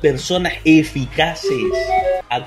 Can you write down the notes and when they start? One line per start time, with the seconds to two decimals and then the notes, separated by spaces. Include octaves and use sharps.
1.43 G4
1.59 F#4
1.72 E5
1.89 F#5
2.03 C#5